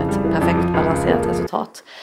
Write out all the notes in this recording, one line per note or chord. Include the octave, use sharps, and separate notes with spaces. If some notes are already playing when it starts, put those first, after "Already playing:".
Already playing: F2 C#3 E3
G3
E3
F2
F3
C#2
C#3
A#3
F3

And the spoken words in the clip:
ett perfekt balanserat resultat.